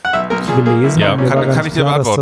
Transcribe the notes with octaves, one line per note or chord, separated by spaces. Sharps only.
F#5
B1 E5
B1 A#4
A#2 G#4
A#3 G#4
B1 E4
B1 D#4
A#2 C#4
A#3 D#4
E2
E2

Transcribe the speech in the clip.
gelesen Ja, kann, kann ich dir klar, beantworten.